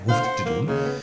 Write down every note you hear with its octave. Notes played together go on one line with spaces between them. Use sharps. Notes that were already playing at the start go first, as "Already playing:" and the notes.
D3 C5 F5
F#5
A#3
D#2 C#3
B3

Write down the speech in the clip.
hoeft te doen.